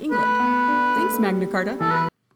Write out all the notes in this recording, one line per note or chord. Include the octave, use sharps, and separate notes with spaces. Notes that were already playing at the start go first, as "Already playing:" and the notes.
A3 B4
B3
D4
A3
A3
G3
G3
E3 A4
B4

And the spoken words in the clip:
England. Thanks, Magna Carta.